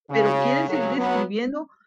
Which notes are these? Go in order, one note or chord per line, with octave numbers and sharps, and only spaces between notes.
C#3
C#3 F#3
F#3 B3